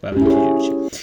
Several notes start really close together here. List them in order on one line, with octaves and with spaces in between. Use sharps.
G4 C#4 E4 G#4 C#5